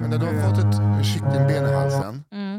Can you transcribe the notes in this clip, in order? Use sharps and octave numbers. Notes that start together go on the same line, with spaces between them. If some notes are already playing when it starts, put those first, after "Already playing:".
Already playing: A#2
G#2
C#3